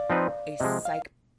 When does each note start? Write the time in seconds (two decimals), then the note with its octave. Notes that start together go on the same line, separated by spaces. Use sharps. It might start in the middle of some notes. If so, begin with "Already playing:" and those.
Already playing: D5 F5
0.10 F3 C4 D#4 B4
0.60 C3 F3 G#3 D#5
0.85 F5